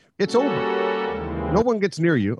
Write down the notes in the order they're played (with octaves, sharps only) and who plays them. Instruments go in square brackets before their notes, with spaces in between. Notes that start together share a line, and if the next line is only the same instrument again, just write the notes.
[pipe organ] G3 A#3 C#4 F#4 A4
D#2 C#3 E3 G#3 C4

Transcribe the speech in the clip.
it's over. No one gets near you.